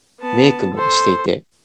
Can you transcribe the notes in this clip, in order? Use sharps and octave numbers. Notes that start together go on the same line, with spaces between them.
B3 A5
A4 C5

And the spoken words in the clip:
メイクもしていて、